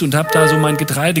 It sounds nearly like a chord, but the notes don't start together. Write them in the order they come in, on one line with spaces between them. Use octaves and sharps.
D#5 A5 A4 A#4